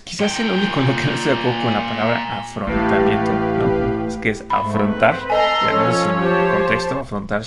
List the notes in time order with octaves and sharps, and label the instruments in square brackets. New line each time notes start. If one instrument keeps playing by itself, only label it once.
[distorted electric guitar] A#2 G5
[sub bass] A1 [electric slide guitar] A2 [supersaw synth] G4 B4 F5
[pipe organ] G#2 A3 [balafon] B5
[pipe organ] C4 [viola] B4
[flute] A4 [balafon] D#5 G#5 [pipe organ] A#5 C6
[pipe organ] F3 C#5 [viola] C#4
[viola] G4 A5 [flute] C5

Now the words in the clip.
Quizás es lo único en lo que no estoy de acuerdo con la palabra afrontamiento, ¿no? Es que es afrontar y al menos en mi contexto, afrontar